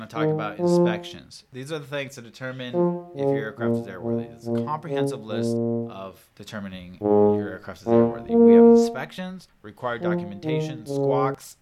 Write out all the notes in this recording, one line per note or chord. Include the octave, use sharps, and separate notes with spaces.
D#3
F3
F3
C#3
A#2
A#2
A#2
C#3
A#2
G#2
A#2
A#3
F3
D#3
C#3